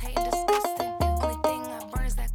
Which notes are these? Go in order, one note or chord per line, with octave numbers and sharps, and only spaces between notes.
F4
F4
G#4
F4
F4
F4
D#4
D#4